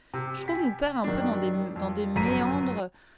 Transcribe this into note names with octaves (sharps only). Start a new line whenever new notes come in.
C3
G5 G#5 B6
F#2 D#3 G3 D4
F2
G1 F#2 A#5 B6 D#7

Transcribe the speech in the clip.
je trouve, nous perd un peu dans des, méandres